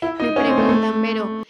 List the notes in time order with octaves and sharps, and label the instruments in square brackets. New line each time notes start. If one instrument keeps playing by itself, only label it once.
[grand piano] E4
D#4
C#4
C4
A3
A3